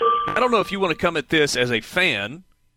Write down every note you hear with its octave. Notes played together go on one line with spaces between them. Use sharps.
A#4 D6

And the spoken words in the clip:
I don't know if you want to come at this as a fan